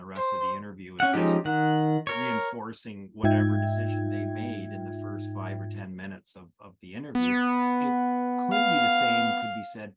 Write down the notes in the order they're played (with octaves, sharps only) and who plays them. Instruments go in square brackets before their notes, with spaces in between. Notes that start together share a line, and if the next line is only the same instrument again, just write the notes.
[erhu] C5
[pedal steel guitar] C#4 F#5
F3 G#3 C#4 D#4 G4
D#3 F#5
A#4 C#5
[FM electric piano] G#2 D#4 F4 E5 G5 G#6
[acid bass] B3
[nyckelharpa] F5